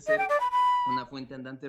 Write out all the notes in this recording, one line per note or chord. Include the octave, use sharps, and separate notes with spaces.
D#5
G5
D5
B5
B5